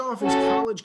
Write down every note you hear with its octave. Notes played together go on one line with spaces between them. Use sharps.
C#4 F#4 A4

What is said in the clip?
off his college